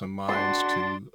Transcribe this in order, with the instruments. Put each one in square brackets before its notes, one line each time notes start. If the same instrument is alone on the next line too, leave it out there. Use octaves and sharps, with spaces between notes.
[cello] D4 [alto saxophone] F#4 [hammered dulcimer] C6 [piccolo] A6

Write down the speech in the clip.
and minds to